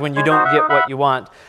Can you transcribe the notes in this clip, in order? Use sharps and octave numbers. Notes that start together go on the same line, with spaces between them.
G#3 C#5
D#4 F#4 C5
E5 F#5
D#4
E5 F#5 B5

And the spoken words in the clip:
when you don't get what you want?